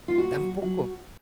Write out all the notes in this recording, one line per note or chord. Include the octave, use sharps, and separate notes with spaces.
F4
A#2 F#4
F#3
F#3 F#4